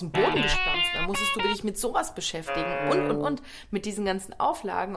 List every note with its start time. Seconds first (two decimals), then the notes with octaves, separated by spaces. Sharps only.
0.15 D#2
0.36 D3
0.53 F#4
0.74 F4
1.15 C#5
1.40 A#4
2.46 G#2 C#3
2.80 D3